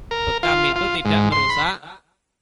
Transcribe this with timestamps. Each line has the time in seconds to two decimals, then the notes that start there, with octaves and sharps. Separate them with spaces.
0.11 A#4
0.43 F4
0.76 F4
1.05 G#2
1.32 C6
1.50 B5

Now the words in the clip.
bekam itu tidak merusak